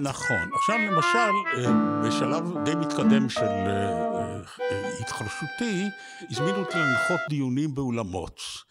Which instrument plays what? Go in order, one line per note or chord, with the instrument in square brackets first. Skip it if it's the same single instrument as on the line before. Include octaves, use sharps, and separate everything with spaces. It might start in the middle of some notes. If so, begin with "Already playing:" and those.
[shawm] B4
C#6
D#4
D5
F4
C6
E4
[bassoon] D3 [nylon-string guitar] E3 A3 E4
[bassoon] D3
[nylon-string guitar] F#3 A3
[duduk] A#3 [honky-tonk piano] D#5
[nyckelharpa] B4 G5
G5
F#4 B4
E5 F5